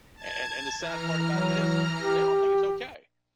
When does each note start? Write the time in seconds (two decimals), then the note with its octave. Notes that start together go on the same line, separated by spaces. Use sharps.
0.15 A5 G#6
0.78 E3 A#5 F6
1.28 F#3
2.02 G4